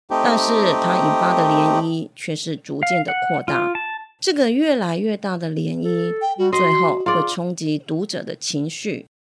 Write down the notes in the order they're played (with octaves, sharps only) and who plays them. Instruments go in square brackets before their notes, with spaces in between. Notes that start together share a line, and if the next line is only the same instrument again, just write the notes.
[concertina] A3 C4 D#4 G4
[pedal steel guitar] F5
F#5
F4
A5
[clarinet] A4
[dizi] G5
[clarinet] G3 [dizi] F#4
[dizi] F#4 [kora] D#5 [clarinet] C6
[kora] F4 D5 [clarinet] G#4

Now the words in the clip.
但是它引发的涟漪却是逐渐的扩大。这个越来越大的涟漪，最后会冲击读者的情绪，